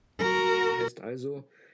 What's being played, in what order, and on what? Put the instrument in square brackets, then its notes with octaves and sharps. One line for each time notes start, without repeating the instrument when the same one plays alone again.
[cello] F#4 A#4